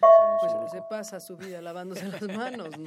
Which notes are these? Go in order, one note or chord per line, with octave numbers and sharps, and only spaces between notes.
D#5 E5 C#6